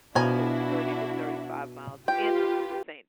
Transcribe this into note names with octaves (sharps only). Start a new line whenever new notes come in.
B2 F3 D4 E4 F#4 G#5 A#5
F4 G4 B4 G5